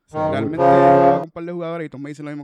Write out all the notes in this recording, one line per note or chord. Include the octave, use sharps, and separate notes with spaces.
D#3
C#3 F3